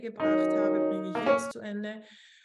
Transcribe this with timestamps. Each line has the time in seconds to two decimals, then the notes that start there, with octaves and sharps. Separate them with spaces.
0.18 F#2 D#3 F#3 C#4 D#4 A#4
1.15 A#3
1.26 C#4